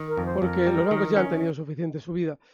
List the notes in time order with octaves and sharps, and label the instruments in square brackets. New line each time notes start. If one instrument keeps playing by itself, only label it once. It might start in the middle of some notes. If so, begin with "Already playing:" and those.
Already playing: [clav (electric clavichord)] D#3
[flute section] A#4
[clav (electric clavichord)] F2
[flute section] C5
[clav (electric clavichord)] F2 [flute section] A#4
[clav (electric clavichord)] G3
D#3
C#4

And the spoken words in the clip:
porque los bancos ya han tenido suficiente subida.